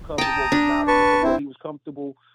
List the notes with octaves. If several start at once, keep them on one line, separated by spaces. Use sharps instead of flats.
G5 A5 A#5 D#6
D4
B4 A5 C#6
C4 E4